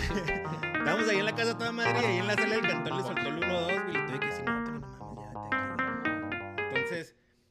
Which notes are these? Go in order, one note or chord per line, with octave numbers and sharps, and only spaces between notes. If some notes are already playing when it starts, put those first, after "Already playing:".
Already playing: C3 G#4
G3
F2 G4
D#3
F2 F4
D#4
A#3
D4
A#3 D#4
D#3
A#2
F3
F3
A#2 G4
A#2
G#3
A#3 G4
A#3
F4
C3
C3
A#3
F4
A#3
F2 F4
G#3
G4
G#3
D3 G4
G#3
G#4
F2
A#3
G3
G3
G#2
G#2
G#2
G2 C4
F3
C4
A#3
G2 D#4
G2
F4
G2
G3 G#4
G3 A#4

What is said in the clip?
Estábamos ahí en la casa toda madre y ahí en la sala del cantón le soltó el 1-2, güey, le tuve que decir, "No, Tony, no mames, ya vete aquí, güey." Calmado. Entonces,